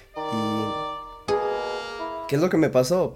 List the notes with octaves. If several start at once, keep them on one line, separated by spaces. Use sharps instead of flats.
D#3 D5
B2 A#3 G#4
E4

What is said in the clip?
y... ¿Qué es lo que me pasó?